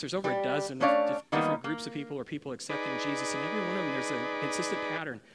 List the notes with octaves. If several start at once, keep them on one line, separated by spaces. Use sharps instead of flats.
G3 G4
A3 C#4 D4 C#5 D5 F5
D#3 G3 A#3 B3 D#4
A#3
D#4 G#4 B4 D5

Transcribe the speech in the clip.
There's over a dozen of dif- different groups of people or people accepting Jesus, and every one of them there's a consistent pattern.